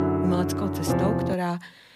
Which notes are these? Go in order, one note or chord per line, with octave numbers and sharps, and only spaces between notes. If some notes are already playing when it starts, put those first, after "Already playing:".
Already playing: F#2 D3 F#3 E4
E2 C3 F3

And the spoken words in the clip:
umeleckou cestou, ktorá